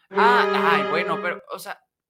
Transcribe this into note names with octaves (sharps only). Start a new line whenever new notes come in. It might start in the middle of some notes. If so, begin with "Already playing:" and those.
G3 G#4 D#5